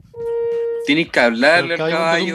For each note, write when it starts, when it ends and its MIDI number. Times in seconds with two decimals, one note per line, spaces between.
0.15 0.91 70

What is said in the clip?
Tienes que hablarle al caballo, caballo.